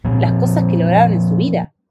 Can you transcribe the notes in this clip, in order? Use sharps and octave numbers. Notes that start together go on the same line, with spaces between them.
A#2 F3 C4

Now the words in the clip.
las cosas que lograron en su vida.